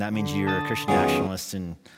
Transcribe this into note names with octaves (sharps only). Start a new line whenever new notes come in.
D3
A5 D#6 A6
F2 D#3 F#3 G#3 B3 C#4 F4 G#4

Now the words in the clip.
That means you're a Christian nationalist and